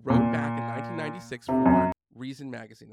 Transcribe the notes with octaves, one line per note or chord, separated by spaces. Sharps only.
A#2
C3
F#2